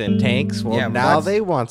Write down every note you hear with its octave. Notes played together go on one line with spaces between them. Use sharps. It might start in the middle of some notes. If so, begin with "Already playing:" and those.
G#2 G3 A3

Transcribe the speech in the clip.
and tanks. Well, Yeah, now they want